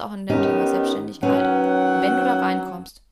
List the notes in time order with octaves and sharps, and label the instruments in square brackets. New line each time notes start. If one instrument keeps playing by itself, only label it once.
[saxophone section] D#3 B3 [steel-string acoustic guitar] C#4 D#4 G4
[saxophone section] D#3 F#3 F#5 [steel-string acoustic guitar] C#4 B4